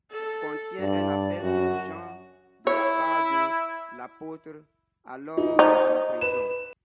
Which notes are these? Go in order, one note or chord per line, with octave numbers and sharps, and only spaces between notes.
A4
G2 D5
F#2 F#4
E4 C#5
D#4
D#4 C5
B4 E7